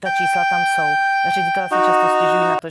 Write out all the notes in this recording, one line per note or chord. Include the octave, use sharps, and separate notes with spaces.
G5
D#4 F#4